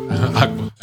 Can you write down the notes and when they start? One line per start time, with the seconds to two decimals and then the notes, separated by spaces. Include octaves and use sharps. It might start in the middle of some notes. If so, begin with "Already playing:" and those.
Already playing: C3 A4
0.11 E2
0.33 A3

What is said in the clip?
Aqua.